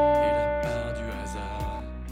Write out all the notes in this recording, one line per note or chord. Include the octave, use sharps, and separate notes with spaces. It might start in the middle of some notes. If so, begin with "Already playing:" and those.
Already playing: D4